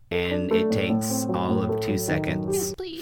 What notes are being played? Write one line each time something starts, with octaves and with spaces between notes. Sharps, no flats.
A4
D4
A3
A2
A2
C4
F#3
A2
A3
F#3
D#3
F#2
G4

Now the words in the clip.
And it takes all of two seconds Yes, please.